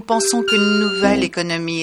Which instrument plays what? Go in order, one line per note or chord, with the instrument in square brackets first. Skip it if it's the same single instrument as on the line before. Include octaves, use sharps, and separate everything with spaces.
[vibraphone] G4
[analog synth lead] F6
[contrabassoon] C2